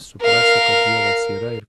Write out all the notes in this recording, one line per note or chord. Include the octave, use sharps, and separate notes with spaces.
A#4 F5